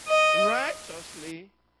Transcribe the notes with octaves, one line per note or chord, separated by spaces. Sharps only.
D#5